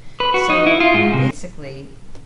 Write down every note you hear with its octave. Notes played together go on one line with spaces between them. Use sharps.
B4
F#4
D#4
E4
F4
G#2
C3